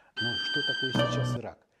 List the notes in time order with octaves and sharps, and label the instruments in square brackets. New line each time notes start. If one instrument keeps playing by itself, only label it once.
[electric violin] G6
[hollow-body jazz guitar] B1 D5